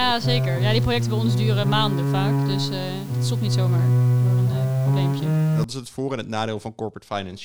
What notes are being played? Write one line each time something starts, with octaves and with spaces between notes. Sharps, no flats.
C3
B2
A#2
B2
C#3
B2
B2
C3
C#3
D#3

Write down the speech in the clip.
ja, zeker. Ja, die projecten bij ons duren maanden vaak. Dus eh het stopt niet zomaar door een eh, probleempje. Dat is het voor- en het nadeel van corporate finance.